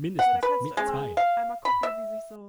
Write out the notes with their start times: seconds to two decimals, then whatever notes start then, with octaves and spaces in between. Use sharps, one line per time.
0.19 F#5
0.43 B4
0.77 G#3
1.17 F5
1.65 B5
1.83 E5